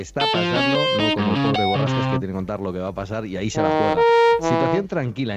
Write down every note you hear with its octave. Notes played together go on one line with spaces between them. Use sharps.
A4
F3
C#4
C5
D#4
G#2
C#3
F#5
C#3
C3
D#3
A#4
E3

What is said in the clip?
está pasando, no como el pobre Borrascas que tiene que contar lo que va a pasar y ahí se la juega. Situación tranquila